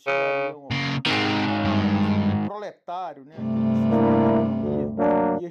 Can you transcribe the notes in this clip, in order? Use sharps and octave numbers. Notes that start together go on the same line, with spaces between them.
C#3
C#3 A#3
G#2 C3 D#3 C4
G2
G2 C3 A3
A#3 D4 E4
D2
F#3 A#3 D4